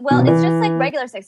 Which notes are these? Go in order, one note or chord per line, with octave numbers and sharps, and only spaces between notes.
B2
C3
E3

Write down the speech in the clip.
Well, it's just like regular sex.